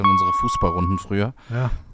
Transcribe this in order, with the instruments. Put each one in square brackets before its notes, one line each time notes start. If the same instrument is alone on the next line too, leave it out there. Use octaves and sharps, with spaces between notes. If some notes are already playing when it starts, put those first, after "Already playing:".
[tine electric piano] C#6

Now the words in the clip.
an unsere Fußballrunden früher, Ja.